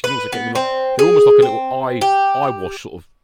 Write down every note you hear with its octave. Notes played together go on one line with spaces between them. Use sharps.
B4
B3
C4
G#4
C4
G4